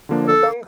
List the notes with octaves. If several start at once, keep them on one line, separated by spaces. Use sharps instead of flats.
D3 F3 A#3 D4
A4